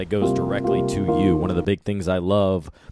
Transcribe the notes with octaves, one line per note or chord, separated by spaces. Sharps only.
C3 G3 A#3 F4
C3 G3 A#3 F4
D#3 A#3 F4